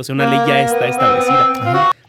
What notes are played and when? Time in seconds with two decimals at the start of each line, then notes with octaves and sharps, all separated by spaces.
0.19 A#3
0.45 A#3
0.71 B3
0.99 C4
1.09 B3
1.28 C4
1.66 F4
1.74 F#4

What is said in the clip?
O sea, una ley ya está establecida. Ajá.